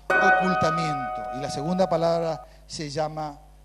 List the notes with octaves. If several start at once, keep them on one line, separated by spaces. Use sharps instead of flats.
D#5 F#5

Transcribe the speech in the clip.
ocultamiento y la segunda palabra se llama